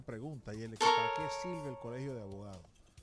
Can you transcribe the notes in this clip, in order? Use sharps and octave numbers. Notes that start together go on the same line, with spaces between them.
A4 A#4 C#5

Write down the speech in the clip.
pregunta y él que para qué sirve el colegio de abogados.